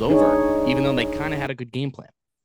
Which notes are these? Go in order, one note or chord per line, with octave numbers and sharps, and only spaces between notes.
D4 D#4 G#4 C#5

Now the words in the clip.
over, even though they kind of had a good game plan.